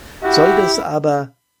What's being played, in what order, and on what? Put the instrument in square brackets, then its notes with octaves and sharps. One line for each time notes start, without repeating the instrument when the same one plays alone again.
[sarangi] E4 [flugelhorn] F#4 [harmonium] G4